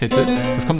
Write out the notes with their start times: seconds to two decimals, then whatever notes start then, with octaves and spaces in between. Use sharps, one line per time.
0.11 B3 C4
0.27 B3
0.35 B2
0.44 C4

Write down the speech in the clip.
hätte. Das kommt